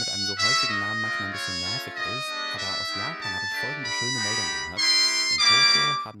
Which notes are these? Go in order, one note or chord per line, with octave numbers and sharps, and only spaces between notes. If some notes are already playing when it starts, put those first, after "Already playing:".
Already playing: F#5
G#3 C#4 F#4 E5
D#5
G#3 C4 F4
C#5
A3 C#4 F4
D#5
G#3 B3 D4 G4
E5
G#3 B3 D#4 G4
A5
A3 D4 G4
B5
G#3 B3 D#4 G4
B3 E4 G4 C6
G3 A#3 C#4 E4 G4 D6